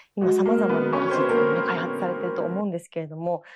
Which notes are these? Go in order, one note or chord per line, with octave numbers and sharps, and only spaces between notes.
F#3 G#3 F#4
A#3 A#4
G#3
B3 B4
D3 C#4 C#5
C4 C5
D3 A#3 A#4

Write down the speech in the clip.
今様々な技術がね、開発されていると思うんですけれども、